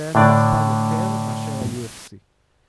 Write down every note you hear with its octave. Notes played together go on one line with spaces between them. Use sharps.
A2 D3 D4 D5